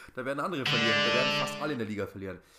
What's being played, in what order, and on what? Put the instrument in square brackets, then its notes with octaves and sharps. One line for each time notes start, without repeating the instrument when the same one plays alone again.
[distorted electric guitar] D3 [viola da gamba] G#3 D5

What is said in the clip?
Da werden andere verlieren. Da werden fast alle in der Liga verlieren.